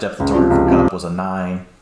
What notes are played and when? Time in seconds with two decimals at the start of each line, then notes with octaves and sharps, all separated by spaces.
0.20 C#2
0.35 C3 F3
0.50 C#2
0.67 C3 F3